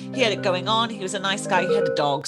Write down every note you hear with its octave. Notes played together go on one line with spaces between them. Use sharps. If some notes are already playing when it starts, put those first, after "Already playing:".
Already playing: C3 G3 C4
D#5
D5
C5
D#3 G#3 C4
D5
C5
A#4
C5